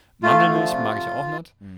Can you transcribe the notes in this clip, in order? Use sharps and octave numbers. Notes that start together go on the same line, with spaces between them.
A3 F4
D3
F3
C3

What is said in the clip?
Mandelmilch mag ich auch nicht.